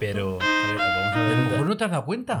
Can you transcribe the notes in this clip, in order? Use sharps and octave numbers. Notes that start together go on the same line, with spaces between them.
D#4 C5
F5
D#4